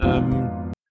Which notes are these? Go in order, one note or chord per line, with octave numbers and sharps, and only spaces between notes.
G#1 F2 G#2 F3 B3 F4
F2
F2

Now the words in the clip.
ähm,